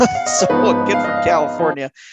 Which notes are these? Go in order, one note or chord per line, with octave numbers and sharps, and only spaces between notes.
F#5
F5
D#5
C#5
G#2 F3 B3 D#4 B4
F5
D#5
F3